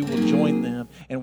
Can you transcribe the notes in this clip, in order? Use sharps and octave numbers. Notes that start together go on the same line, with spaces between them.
D#3 F#3 A#3 C4 G#4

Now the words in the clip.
will join them, and